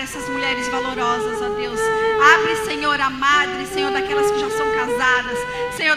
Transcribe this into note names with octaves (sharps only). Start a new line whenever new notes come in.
B4
A4
G#4
A4
F#4
G4
G#4
A4
B4
B4